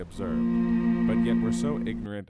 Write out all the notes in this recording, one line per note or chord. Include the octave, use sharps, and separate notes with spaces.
F3 A#3